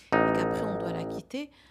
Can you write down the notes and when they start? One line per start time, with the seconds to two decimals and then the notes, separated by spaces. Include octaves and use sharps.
0.12 A1 D#4